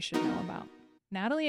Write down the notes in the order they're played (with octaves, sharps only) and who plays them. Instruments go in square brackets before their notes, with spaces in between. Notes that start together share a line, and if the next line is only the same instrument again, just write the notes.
[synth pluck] B3 D#4 F#4 A#4